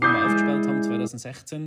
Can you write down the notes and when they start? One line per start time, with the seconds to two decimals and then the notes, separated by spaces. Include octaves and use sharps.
0.02 E4 D5 D6 D#6 G6 C7
0.25 G#3